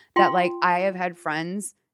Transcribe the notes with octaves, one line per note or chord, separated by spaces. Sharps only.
F4 G5 C6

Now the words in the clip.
that like I have had friends."